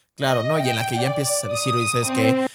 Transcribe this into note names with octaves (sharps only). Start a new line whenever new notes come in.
D#5
G5
D5
D#6
C4